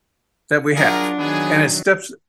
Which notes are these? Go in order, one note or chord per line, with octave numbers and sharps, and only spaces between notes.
F#3 D4 F4 G#4 A#4 F#5
D#3 F#3 B3 G#4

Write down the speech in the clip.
that we have, and it steps